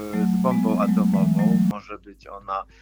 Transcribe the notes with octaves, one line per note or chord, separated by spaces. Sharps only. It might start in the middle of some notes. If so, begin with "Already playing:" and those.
F#3 A3
G#3 B3
G#3
F#3 A3
E3 G#3
F#3 A3
F#3